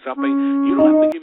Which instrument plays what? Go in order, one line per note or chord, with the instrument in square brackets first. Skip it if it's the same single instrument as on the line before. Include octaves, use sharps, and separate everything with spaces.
[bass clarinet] C#4
[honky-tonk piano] D#4